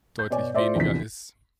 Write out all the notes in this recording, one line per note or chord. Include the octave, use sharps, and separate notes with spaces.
G6
B2 C#5 D5 G#5
E4 F4 A4 C5 D5 E5
A#1 E2 C3 B6